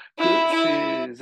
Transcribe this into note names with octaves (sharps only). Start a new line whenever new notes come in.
E4
E4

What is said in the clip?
que ces